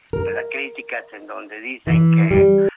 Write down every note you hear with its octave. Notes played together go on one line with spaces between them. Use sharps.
A#4
E3
G3